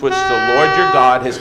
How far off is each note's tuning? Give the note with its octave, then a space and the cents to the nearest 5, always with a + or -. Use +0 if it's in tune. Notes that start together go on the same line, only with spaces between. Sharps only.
G4 -40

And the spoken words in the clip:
which the Lord your God has